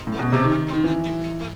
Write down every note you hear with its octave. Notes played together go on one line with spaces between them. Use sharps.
A2
B2
C3
D#3
D#3
E3